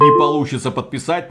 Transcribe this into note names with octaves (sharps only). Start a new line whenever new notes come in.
A4 C6
F4